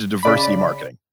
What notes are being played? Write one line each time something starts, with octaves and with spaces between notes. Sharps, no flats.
C#3 D5 B5